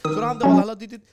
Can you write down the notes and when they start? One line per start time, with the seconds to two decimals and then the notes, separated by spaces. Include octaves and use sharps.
0.05 D#3 D#6
0.43 F#3 C#4